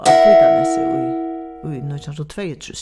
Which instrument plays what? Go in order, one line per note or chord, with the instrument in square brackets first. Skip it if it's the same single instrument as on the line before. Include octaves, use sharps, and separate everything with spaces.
[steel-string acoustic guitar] E4 A#4 F#5